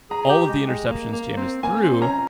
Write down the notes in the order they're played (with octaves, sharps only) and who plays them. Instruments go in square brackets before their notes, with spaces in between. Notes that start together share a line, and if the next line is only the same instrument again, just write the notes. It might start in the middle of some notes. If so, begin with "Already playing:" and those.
[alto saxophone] G#4 [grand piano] A#5
[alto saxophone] G4
G#3
G#3
A#3
A#3
C4
[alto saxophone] A#3 [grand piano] G#5
[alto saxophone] C4
[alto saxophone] C#4 [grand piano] A#5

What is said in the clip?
all of the interceptions Jameis threw